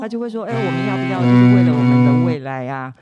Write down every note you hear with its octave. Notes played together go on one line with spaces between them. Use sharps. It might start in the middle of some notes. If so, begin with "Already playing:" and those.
C3
B2
B2